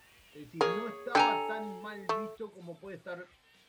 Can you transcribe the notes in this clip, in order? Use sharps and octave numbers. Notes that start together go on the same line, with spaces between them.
A#3 G#4 C#5
D4 G4 A4 G#5 A#5
A3